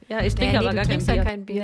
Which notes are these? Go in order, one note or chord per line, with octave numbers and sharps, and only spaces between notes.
G#1 C#2
G#2
C3 E3
D#1 B3